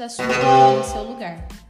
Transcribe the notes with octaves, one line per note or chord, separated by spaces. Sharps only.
B2
B2
C3